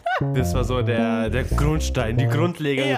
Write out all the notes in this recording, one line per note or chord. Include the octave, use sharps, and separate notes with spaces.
C#3
F2
G1
G1
A2
A#3
E1
A#1
C2
E1
A#2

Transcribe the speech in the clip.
Das war so der, der Grundstein, die Grundlegung Ja.